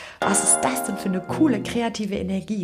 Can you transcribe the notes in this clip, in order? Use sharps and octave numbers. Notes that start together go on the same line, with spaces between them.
D#2 G#3 F5
B2 F3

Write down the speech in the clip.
was ist das denn für eine coole kreative Energie?